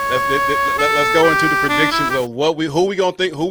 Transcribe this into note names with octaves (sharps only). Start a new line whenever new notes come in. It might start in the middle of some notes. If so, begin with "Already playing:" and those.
Already playing: C#5
A4
G4
D4
E4
G4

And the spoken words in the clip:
Let's let, let, go into the predictions of what we who we gonna think who